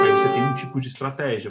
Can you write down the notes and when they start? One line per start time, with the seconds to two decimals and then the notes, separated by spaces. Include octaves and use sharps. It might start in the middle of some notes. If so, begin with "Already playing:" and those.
Already playing: F#3 A3 C#4 G4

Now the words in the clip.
Aí você tem um tipo de estratégia.